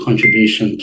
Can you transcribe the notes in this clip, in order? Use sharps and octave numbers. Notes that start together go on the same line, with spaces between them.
C7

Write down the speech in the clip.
contribution